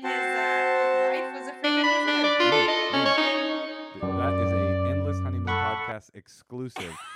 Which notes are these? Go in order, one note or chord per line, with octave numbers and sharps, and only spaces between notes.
C4 F#4 C5 A5
D4
B5
D4
D5
F4
A4
D#5
C#4
C#5
D#4
F#2 D5
A4 F#5 B5 C#6